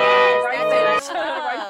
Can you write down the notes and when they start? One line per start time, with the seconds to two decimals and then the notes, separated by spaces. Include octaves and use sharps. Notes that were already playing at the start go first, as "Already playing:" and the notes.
Already playing: B2 G3 B3 B4 D#5
0.54 D#3 A3 B4 D#5